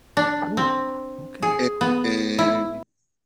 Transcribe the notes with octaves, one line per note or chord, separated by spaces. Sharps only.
D4
C4
G#4
B3
E4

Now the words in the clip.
Ooh, okay. And